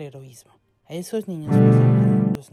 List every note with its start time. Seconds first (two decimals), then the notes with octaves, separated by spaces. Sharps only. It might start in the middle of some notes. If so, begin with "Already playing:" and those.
1.48 B2 D3 F3 G3 A3